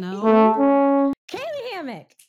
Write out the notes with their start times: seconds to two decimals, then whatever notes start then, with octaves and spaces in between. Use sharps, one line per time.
0.24 A3
0.58 C#4